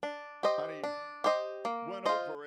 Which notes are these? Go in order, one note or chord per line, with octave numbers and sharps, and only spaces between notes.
D4
G4 C5 D#5
D4
G4 C5 D#5
A#3
F4 C5 D#5